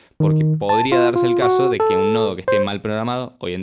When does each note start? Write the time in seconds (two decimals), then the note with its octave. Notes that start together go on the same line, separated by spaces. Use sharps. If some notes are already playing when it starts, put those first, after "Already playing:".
0.20 D#3
0.69 A5
0.92 F4
1.16 F4
1.42 F#4
1.80 A4
2.48 C5